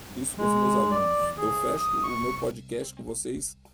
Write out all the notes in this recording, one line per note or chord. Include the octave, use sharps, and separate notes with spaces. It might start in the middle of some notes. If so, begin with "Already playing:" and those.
G#3
D5
G#4
D#6
C#6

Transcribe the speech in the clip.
isso com os meus alunos. Eu fecho o meu podcast com vocês